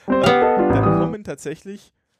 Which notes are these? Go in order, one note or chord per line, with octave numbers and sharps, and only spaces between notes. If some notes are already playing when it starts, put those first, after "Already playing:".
G3 C4 C5
B3 G4 F5
A4 D#5
G3 D4 F4
A1
E3 G3 D#6